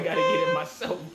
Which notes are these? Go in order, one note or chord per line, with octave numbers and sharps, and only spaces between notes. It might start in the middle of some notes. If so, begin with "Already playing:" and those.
C5